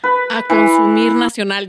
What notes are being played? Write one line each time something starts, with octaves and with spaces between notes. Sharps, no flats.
B4
E3